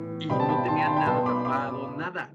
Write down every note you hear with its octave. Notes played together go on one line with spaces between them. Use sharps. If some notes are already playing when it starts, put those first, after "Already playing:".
Already playing: A2 E3 B3
B2 G3 C4 G5 B5
A5
G5 B5
A5 C6
G5 B5
A5 C6
G5 B5
B2 B3 A5 C6
B5 D6
B5 D6